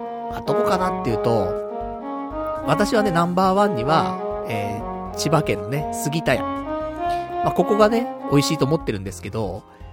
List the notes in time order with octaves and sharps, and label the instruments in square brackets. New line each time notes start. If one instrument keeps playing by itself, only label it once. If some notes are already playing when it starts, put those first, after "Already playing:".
Already playing: [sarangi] A#3
G#3
F#3
G#3
A#3
C#4
D#4
C#4
C4
G#3
F#3
G#3
A#3
F#3
G#3
A#3
C#4
D#4
F4
F4
C#4
C4
C#4